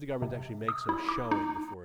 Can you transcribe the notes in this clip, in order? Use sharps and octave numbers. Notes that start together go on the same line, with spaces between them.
C3
D#6
E4
D6
D#4